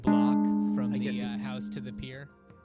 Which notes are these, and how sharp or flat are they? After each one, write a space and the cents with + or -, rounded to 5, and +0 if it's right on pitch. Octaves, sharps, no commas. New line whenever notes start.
G#3 +0 D4 +0